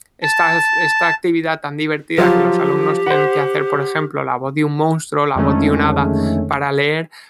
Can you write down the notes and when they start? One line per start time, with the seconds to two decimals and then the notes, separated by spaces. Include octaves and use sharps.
0.23 A5
2.18 F3 F#3 F4 G4
3.06 C5 F#5
5.35 F2 D3 D#3 G#3 A3 C#4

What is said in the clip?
esta, actividad tan divertida que los alumnos tienen que hacer, por ejemplo, la voz de un monstruo, la voz de un hada para leer,